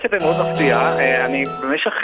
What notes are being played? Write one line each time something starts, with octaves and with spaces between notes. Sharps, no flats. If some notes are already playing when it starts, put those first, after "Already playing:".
E3 F#3 G3
E3 F#3 G#3 B3 D#4
A4